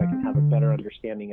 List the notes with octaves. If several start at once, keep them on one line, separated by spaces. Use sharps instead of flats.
F3
C4
C4
D3